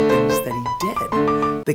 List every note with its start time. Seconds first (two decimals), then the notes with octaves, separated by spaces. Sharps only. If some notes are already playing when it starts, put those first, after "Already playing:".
Already playing: D3 A3
0.10 C5
0.30 C5
0.51 B5
0.66 B5
0.81 C6
0.96 D6
1.12 D3 A3 C6
1.28 D6
1.42 D6